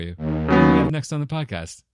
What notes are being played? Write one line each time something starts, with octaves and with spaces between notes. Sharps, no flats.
D#2
C#3 F#3 B3